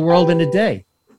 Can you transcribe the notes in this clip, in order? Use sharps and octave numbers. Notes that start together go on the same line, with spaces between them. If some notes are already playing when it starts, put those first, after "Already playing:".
G4 B4 G5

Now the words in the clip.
world in a day.